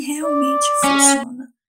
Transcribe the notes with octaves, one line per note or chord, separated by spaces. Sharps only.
D5
C#4